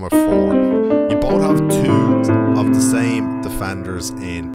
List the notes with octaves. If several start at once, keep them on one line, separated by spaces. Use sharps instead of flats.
D#4
G3
C4
A3
D4
D4
G3
D#3
G3
A2
C4
A2
C3
C3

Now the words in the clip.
with four. You both have two of the same defenders in